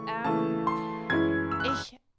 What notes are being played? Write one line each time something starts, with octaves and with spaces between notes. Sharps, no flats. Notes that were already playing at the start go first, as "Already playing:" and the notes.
Already playing: C#3 E3 A3 C#6
C#3 E3 A3 A5
C6
F#2 E3 G#3 C#4 E4 G#6
E6
F#6
E6